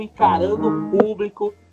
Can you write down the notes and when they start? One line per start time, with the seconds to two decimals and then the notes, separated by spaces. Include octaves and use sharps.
0.19 F#2
0.56 D#3 G#3